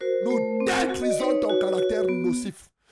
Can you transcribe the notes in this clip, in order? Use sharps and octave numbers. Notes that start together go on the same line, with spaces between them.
F#4 A#4 C5
A3
C4
F#4
D#5
D5
D#4 B4 C#5
F#4
F#4
B3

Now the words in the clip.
Nous détruisons ton caractère nocif.